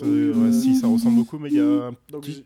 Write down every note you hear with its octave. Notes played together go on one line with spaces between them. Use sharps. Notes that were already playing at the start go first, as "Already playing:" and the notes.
D4
A#3
C4
A#3
A#3
D4